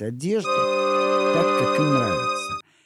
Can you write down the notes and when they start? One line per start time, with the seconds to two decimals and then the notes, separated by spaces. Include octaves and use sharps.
0.44 G3 D4 C5 D#6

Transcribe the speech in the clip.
одежду так, как им нравится.